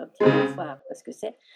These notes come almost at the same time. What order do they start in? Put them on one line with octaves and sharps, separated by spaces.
G#3 C4 C#3